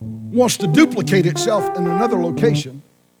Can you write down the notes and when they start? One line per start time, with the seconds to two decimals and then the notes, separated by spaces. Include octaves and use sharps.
0.01 A2
0.60 G4
0.73 B3
1.01 D3
1.36 F4
1.58 G4
1.86 G4
2.06 B3
2.37 D3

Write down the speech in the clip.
wants to duplicate itself in another location,